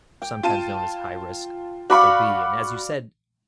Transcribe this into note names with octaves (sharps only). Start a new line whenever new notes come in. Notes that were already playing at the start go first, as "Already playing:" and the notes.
G5
F4 A5 D#7
F#4 D5 F5 B5 C#6